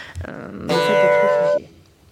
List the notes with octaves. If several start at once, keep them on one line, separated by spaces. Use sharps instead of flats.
D3 B4